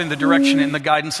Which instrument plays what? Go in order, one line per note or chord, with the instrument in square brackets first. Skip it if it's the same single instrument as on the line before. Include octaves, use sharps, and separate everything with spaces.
[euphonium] C#4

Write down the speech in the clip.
and the direction and the guidance